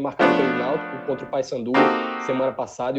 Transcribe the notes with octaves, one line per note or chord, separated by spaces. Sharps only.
F3 A3 B3 C#4 D4 F4
A#3 C4 D#4 F#4 G4 A4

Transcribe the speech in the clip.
marcado pelo Náutico contra o Paysandu semana passada